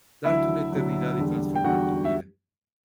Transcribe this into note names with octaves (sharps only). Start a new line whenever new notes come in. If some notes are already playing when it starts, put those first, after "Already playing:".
D2 D3 F#3 E4 E5
D2 D3 F#3
E2 D3 G3
G5
E2 D3 G3 F#4 F#5
E5